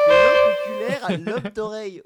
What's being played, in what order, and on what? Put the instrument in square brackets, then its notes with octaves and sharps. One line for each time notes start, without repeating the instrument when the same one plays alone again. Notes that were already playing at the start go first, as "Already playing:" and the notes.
Already playing: [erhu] D5
[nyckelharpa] C5